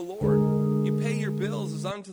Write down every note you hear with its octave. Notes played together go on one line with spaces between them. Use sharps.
D3 G#3 G#4 A#4